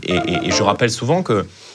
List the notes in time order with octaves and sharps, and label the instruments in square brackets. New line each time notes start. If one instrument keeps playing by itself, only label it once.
[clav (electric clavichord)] D#5
[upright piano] A2 [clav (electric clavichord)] F5
[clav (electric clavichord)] F5
[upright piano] A3 D4 A4 C5 [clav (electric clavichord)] D#5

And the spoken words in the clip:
Et, je rappelle souvent que